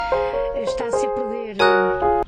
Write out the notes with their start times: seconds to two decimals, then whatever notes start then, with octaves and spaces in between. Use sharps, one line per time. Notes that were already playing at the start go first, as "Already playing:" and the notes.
Already playing: F5 A#5 F6
0.12 G#4 C5
0.33 A#4 C#5
0.54 C#5
0.67 C5
0.80 A#4
0.93 G#4 C5
1.59 F#4 A#4 C#5 G#5 D#6 F#6
2.02 F4 G#4